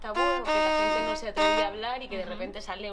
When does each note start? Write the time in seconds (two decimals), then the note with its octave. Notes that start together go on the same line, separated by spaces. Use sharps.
0.15 F4
0.45 D#4
1.37 D#4